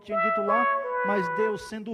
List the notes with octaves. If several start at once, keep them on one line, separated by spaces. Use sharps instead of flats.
E5
C#5
B4